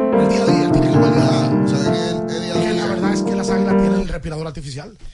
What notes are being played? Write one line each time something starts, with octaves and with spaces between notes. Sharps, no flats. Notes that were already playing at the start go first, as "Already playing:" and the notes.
Already playing: A3 C4
G3 A#3
D3 F3
C3 D#3
A#2 D3
C3 D#3
D#3 G3
F3 A3
F3 A3
D#3 G3
G3 A#3
G3 A#3
G3 A#3